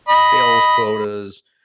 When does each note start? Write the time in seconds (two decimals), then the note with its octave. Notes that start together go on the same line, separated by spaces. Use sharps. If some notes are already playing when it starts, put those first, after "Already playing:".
0.09 D#5 B5